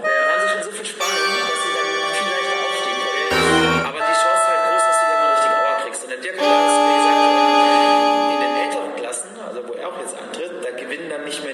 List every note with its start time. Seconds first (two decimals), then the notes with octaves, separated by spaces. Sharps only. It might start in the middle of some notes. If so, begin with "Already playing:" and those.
0.04 D#5
1.00 G4 D5 C#6 D6
3.30 E2 C4 F#4 A#4 G5 D7
4.00 E5 A5
6.38 D4 G#4